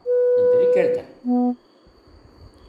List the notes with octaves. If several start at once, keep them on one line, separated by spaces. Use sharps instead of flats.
B4
B3